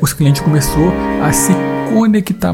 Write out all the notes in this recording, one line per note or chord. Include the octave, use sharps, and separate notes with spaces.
C#3 G#3 D#4 G4 A#4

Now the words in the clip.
os clientes começou a se conectar